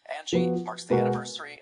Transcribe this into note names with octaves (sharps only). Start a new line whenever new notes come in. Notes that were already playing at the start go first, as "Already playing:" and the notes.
F3 B3 F#4
B2 G#3 B3 F#4 A#4